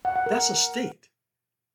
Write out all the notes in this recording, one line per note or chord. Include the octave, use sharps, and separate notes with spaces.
F#5
F#5
A#4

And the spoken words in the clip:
That's a state.